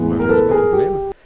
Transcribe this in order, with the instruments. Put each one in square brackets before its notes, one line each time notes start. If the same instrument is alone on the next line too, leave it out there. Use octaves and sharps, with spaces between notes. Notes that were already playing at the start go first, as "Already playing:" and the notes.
Already playing: [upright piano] A2 E3 G#3 B3
A#4
A4 B4
G#4 A#4
G4